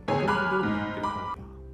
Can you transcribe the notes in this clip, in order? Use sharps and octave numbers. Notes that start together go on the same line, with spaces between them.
E2 D3 G#4 C#5 G#5
G#5 B5 D6 F6 F#6
G#2
B5 D6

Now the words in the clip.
ルール通りやってる方が